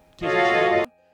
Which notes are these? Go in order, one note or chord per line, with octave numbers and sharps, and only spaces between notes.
F4 F#4 A4 C#5 D#5 F5